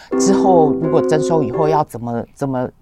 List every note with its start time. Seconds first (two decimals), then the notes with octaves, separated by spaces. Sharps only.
0.11 C4 E4 G4 B4
0.82 C4 F#4 C5
1.53 E4 G4 D5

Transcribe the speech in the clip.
之后如果征收以后要怎么怎么。